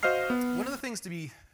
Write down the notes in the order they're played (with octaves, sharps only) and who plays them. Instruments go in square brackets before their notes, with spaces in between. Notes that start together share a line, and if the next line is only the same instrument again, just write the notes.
[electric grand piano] F#4 C5 D#5 F5 F6 C7
B3